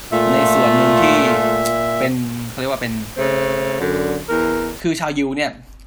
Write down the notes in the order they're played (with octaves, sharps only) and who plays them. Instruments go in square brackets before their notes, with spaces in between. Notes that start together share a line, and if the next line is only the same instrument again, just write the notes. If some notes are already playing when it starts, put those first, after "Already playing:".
[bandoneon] A#2 E5 [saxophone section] A3 F4
[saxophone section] C#3 A3 C4
F#2 D3
E2 A#4